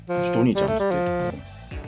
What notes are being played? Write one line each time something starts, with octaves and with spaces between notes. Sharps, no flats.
F3
G3
A3
G3
F3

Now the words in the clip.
「ちょっとお兄ちゃん」って言って。